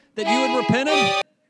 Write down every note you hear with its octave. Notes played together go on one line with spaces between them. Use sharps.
E4 G#4
G4 C#5 D5 D6 D#6